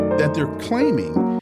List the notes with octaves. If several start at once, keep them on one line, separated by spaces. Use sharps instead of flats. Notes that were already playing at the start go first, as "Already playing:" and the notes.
Already playing: F#2 D#3 A3 D5 D#5
C5
A#4
F#3 A#3